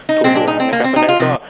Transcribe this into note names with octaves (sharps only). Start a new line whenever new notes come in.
D#4
A#2 G#3 C4
D4
D#4
C4
A#3
C4
D#4
F4
C3 F3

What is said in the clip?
ถั่วเหลืองนะครับ เพราะฉะนั้นก็